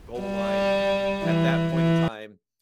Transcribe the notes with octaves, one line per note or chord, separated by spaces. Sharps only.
G3
E3
E3